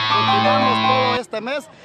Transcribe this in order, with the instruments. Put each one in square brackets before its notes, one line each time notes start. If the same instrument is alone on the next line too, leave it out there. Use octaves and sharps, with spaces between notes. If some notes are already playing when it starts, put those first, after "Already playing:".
Already playing: [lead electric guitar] A2
[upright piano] A5 D6
G5 C6
D5 G5
G5 C6
G5 C6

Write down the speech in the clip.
Continuamos todo este mes